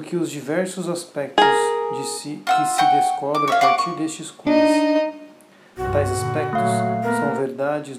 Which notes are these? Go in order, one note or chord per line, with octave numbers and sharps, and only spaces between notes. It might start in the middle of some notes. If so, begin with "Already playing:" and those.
G#4 A#4
F4 F#5 E6
F#5 G5 C#6
D6
C#5 E5 F5
F5 F#5 C#6 D6
C#6
D4 D#4 D#5
C2 G2 F#4
A#2 D3
A#2 F#3 A3 F5
A#3 B3 A#4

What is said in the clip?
que os diversos aspectos de si que se descobre a partir destes cumes. Tais aspectos são verdades